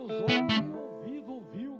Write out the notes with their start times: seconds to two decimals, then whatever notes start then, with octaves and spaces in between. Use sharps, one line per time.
0.09 A3
0.29 B3 E4
0.49 G2 A3